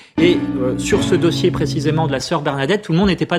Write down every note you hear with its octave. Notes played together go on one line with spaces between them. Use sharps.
B1 C#4 D4
C2 A2 G#3 C#4